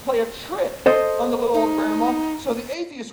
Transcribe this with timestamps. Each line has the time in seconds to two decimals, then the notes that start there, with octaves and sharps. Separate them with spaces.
0.86 A4 C5 D#5
1.54 D#4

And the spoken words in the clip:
play a trick on the little old grandma. So the atheist